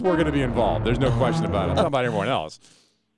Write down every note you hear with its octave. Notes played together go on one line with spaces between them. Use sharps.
D#4
C#2
F#1
A2
F1
A#2
E3
F2
C#3